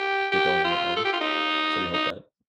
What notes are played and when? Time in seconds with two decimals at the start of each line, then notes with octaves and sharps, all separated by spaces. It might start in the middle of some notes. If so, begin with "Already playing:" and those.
Already playing: G4
0.32 G4
0.64 F4
0.96 A4
1.05 G4
1.13 F4
1.21 D#4
1.94 D#4